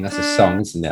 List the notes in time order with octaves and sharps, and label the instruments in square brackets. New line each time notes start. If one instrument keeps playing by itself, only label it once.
[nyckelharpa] D4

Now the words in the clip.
That's a song, isn't it?